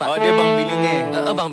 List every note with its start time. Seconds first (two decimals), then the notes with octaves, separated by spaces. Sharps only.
0.17 A3
0.67 E3
1.03 D3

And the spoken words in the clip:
Pak. Oh, dia Bang bininya. Eh, eh, Bang